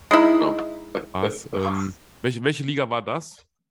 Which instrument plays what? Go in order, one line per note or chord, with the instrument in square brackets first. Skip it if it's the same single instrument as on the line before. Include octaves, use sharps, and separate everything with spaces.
[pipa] G#3 D#4 E4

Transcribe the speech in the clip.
Genau. Was, ähm, welche, welche Liga war das?